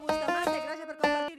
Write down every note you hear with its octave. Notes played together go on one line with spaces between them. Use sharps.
D#4
F4
D#4
D4